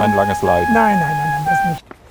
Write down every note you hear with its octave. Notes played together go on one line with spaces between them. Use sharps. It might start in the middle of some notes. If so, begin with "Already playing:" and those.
Already playing: G#5
G#5
G5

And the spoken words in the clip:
Kein langes Leiden. Nein, nein, nein, nein, das nicht.